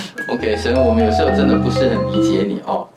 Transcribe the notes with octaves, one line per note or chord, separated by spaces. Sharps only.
G#6
E2
E2
E5
F#5
G3
D#4
C3
C5
C6
E4